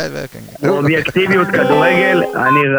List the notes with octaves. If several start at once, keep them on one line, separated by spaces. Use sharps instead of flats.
G3 F6
C4 B4
G4 E5 A5
G#4
C6 F#6